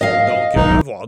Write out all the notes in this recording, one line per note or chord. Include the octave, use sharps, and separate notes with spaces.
D#5 F5
B1 G#2 D#3 D#4